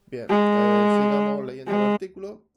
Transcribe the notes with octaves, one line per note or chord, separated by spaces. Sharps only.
G#3
G#3